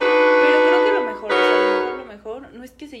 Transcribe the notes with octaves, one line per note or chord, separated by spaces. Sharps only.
D4 D#4 F#4 G#4 B4
D#4 F#4 G#4 A#4 B4 C#5